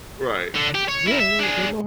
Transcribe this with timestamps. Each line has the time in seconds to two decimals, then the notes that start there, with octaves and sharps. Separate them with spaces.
0.56 D3
0.75 G4
0.88 C#5
1.07 E4 A#4
1.20 E5
1.39 D4 G#4